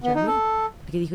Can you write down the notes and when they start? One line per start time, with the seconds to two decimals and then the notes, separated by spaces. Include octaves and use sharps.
0.04 B3
0.15 D#4
0.27 A4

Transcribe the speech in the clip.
llamé, porque dije,